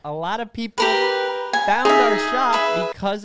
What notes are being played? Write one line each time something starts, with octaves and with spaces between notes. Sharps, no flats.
G4 A#4 B4
G#5
D#4 G#4 E5
B4 E5